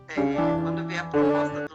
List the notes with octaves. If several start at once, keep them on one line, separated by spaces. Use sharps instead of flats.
C#3 G3
D4
E3
D3 D4
C#4
D4